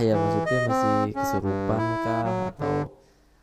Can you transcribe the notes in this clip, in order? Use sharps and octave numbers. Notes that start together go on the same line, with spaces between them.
E3
D#5
C4
C#4
G2
E4
F#3
D3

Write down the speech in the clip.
ya maksudnya masih kesurupan kah atau